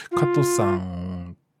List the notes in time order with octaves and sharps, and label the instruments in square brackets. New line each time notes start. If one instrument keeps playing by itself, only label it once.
[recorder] F4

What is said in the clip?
加藤さん